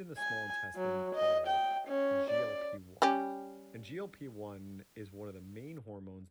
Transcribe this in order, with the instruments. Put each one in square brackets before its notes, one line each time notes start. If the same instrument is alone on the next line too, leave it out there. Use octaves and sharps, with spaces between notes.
[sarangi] G#5
F#3
D#5
G5
C#4
D5
[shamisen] G3 C#4 G4